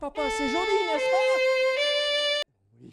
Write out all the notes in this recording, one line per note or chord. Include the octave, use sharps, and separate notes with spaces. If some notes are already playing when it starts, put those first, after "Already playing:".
A4
C5
D5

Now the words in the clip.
papa, c'est joli, n'est-ce pas? Oui,